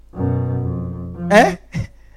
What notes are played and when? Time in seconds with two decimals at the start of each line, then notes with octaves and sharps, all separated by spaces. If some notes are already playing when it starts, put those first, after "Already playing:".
0.14 F#2 B2
0.62 F2
1.16 F3